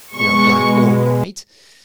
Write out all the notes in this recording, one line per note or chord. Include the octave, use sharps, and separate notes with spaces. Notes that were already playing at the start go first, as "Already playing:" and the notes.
B2 G#3 C#6